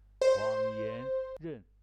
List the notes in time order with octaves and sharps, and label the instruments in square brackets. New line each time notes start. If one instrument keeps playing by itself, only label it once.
[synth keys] C5